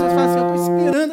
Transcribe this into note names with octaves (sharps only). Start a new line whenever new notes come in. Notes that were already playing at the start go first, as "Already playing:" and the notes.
Already playing: F3
F3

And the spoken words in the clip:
eles falam assim: Eu estou esperando